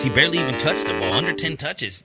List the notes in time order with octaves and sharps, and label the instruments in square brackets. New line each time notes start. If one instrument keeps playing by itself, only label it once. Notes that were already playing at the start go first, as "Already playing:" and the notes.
Already playing: [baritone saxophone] D3 [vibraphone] A3 D4 G4 A#4 D5
[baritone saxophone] C3
A#2
[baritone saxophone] A2 [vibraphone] A#3 D4 G4
[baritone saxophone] A2
A#2
G2
A2